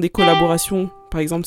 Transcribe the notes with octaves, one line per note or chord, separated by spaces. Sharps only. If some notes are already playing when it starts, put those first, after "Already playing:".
G4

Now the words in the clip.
des collaborations, par exemple,